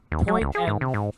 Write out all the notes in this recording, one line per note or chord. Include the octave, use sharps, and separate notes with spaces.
D#2
F#3
C#2
G#4
G#2
C3
G#2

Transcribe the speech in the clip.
point and